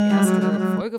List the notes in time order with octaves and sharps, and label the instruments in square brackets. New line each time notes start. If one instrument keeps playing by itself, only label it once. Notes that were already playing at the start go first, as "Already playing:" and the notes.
Already playing: [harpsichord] G#3
[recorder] G3
F#3
F#3
G3
F#3